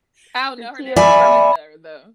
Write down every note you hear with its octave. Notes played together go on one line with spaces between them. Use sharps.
D5 E5 G#5 B5